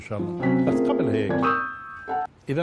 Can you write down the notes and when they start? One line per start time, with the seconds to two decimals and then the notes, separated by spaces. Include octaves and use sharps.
0.19 F3
0.39 C3 F#3 C4 C#4 B6
0.67 A3 C4 C#4 F4 G#4 A#4
1.29 G#1 A#2 A#3 D5 G#6
1.43 C#6 D#6 E6 G6 D#7
2.08 A4 F#5 A5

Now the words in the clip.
شاء الله. بس قبل هيك. إذا